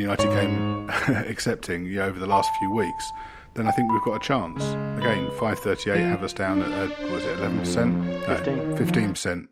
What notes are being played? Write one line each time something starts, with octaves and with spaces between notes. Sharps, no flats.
G#2 C#5
A5
G5
B5
C#3 G#3
B4
C6
F3 F4
D4
C5
F2
C#5
D#3
F3